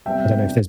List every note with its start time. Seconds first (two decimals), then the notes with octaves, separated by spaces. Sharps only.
0.05 C3 G3 B3 E5 G5
0.44 D4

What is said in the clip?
I don't know if there's